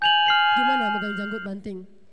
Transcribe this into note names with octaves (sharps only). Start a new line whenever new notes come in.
G#5 G6 F7 F#7
F6 C7 F#7